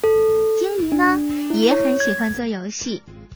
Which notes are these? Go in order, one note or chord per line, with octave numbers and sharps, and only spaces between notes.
A4
D4
E4
C#5
G#6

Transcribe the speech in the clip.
鲸鱼呢也很喜欢做游戏。